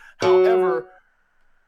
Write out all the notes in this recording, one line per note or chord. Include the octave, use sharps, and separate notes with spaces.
F#3